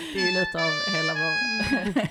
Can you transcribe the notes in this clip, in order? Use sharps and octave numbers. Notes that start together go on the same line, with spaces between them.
A5
D5
G#5